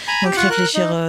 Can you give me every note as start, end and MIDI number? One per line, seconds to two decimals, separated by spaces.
0.08 0.24 80
0.08 0.24 82
0.08 0.24 83
0.24 0.36 67
0.37 0.49 65
0.37 0.49 78
0.37 0.49 85
0.50 0.66 70
0.50 0.66 90
0.75 0.91 63